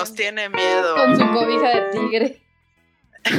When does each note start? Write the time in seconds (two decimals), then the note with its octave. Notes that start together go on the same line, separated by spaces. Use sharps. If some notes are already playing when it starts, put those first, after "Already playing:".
0.54 F#4 A#4
0.96 D#5
1.20 G#3 A3 F4 A5 D6
1.41 D#4 A4 A#4 C#5
1.74 G4 D5
1.97 A3 B3 E4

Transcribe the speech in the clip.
Nos tiene miedo. Con su cobija de tigre.